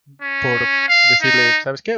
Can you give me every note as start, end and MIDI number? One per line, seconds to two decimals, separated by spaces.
0.22 0.84 61
0.89 1.17 77
1.22 1.60 63